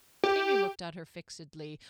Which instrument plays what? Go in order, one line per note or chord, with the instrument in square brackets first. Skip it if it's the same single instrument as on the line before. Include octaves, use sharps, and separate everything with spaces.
[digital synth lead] G4